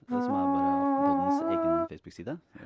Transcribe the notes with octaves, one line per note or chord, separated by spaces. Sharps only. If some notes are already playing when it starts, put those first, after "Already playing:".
B3
C#4
E4